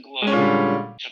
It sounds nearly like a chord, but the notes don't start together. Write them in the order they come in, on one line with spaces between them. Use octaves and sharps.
G#3 C#4 A#2 D3 G3